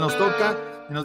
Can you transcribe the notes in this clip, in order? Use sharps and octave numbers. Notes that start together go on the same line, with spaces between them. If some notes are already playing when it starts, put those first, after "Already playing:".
Already playing: D3
B3
A#3